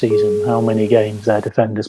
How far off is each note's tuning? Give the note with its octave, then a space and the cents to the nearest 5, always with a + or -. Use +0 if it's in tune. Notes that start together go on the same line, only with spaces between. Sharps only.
G#4 +20